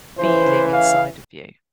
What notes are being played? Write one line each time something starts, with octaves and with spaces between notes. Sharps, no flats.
A2 C#3 E3 C5
F5